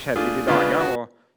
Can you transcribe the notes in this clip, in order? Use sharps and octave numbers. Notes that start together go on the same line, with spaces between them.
A3 D4 F4 G#4
C#3 G#3 B3 D4 F4
F#4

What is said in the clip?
skjedde i de dager, og